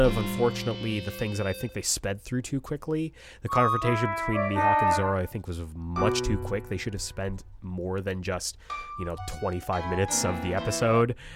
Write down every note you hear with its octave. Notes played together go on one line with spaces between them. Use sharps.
G3 F4 C5 A#5
C#6 D#6
E4
C#5 D5 E5 D6
D4 D#4
B2 F#4 D6
D6
F#5
A3 E4 G#5
E3 A#3 C4 D4 A#4
E3 E4 C5 E5